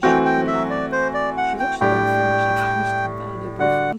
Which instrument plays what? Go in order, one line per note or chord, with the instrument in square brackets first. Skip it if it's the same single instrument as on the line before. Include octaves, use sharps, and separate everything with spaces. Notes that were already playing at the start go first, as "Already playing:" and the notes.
[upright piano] E3 A3 C4 F#4 [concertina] G5
[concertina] G5
E5
D5
C5
D5
F#5
G5
[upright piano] A2 G3 D4 G4 [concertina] G5
[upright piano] D3 G3 D4 F#4 [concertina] F#5